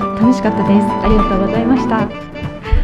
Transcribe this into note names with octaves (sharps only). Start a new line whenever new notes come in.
G3 D6
G3 B5
A2 A5
B5
G3
A5
A2 B5
D6
A2
D6
A2
A2
B2 B5